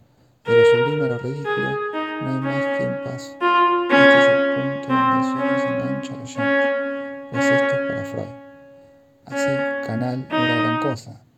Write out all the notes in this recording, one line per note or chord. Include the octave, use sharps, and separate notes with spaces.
A#4
G#4
D#4
C#4
F4
C#4
C4
C#4
C#4
C#4
C#4
D#4